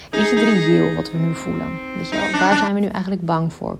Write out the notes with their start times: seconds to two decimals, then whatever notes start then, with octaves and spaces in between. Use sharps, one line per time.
0.13 D#4 G#4
0.37 D#4
0.47 G#4
1.13 C4
2.12 D#4
2.34 D4
2.51 D4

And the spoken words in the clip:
Is het reëel wat we nu voelen? Weet je wel? Waar zijn we nu eigenlijk bang voor?